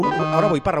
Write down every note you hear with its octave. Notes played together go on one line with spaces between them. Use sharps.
B3
G4
D#3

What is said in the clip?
ahora voy, Parra.